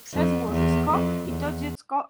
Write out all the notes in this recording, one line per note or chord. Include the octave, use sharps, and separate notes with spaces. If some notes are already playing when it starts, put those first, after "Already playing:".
F2
E2
F2
E2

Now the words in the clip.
przez łożysko i to dziecko